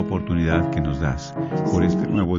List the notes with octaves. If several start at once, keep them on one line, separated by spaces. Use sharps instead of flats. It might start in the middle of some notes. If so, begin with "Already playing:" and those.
Already playing: E3 G#3
C#3 E3
C#3 E3
D#3 F#3
E3 G#3
E3 G#3